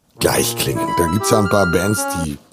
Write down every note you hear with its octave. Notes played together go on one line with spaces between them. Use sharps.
A#2
E4
B5
E6
G4
F6
F6
C#4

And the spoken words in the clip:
gleich klingen. Da gibt's ja ein paar Bands, die